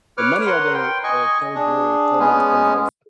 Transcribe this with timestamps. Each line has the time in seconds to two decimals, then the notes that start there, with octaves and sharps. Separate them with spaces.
0.17 B4 C#5 D6 F6
0.46 A#4 B4 C#5 F#5 C6
0.74 G5 C6
1.04 D#5 G#5 C#6
1.55 D4 G#4
2.19 G#3 B3 C#4